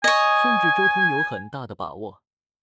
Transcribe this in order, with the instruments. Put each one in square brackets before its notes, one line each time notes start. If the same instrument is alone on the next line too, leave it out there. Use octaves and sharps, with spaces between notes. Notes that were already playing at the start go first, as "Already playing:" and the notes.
[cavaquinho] C#5 D#5 [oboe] G#5